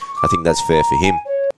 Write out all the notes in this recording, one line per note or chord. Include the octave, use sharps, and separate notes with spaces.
C#6
D6
A#5
A#5
G#5
C#5